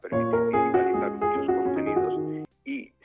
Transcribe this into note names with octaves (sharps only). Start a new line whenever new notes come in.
A#2 C#5
A#4
C#4 G#4
F#4
G#3 G#4
G#4
C#4
F#4
C#4
D#3 D#4
G#4
F#4
D#3